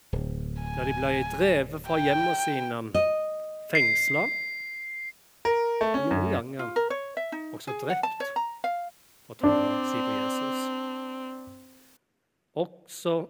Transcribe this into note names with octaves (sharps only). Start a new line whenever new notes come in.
D1
G#5
G5
D#5
C7
A#4
A3
C#4
F#2
F4
A#4
C#5
E5
D#4
G#4
F#5
A5
C#5
A#5
F5
C4 D4